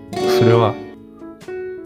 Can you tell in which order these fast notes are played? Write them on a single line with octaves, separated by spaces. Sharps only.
F4 F#4 D4 A#3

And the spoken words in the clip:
それは